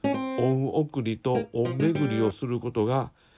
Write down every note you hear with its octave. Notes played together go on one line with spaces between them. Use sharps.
C#4
C4
A#3
F3
G#3
G3